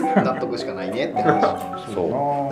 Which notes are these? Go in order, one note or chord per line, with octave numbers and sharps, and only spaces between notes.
B4 G5
C#4
C#4
G4 E5
B4
E5
C#4
A4 F#5
C#4 G5
C#5 C#6
F#4 E6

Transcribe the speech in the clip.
納得しかないねって話。そう。